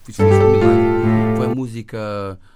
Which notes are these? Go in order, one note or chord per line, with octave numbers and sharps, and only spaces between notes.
G2 A4
G4
A4
A2 F4
A2